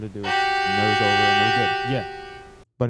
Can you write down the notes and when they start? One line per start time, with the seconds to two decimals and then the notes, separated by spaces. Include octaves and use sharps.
0.24 F#4 G4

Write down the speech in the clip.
to do is nose over, and they were good. Yeah. But